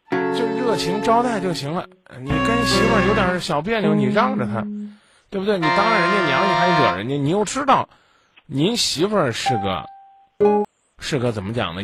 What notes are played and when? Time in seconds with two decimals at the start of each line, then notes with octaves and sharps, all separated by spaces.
0.12 C#3 F#3 A4 A5
2.29 B1 C4 C#5
2.71 F3 G3 G4
3.84 G#3
5.62 F3 F4 D5 E5 A#5 C6
9.46 G5
10.40 G#3 D4 G#5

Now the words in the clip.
就热情招待就行了。你跟媳妇儿有点小别扭，你让着她，对不对？你当着人家娘，你还惹人家，你又知道，您媳妇儿是个，是个怎么讲呢？